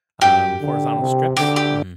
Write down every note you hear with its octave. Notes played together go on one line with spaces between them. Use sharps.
F#2 G4
D3
C3
D3 G4
G4